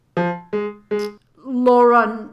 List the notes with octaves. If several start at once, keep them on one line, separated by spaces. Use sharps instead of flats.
F3
G#3
G#3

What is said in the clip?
Laura